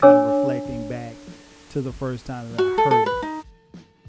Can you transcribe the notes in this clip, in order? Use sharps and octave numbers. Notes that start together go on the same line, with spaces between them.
D4 C#5 G#5 D6 E6
F#4
A4
A4
B4
D#4